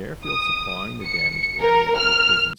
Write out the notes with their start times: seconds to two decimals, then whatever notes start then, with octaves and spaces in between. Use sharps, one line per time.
0.25 D#6
1.06 C#7
1.61 A#4
1.97 F6